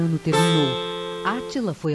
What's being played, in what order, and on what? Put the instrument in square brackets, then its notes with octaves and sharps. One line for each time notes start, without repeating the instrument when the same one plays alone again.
[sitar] F3 A4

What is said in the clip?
ano terminou. Átila foi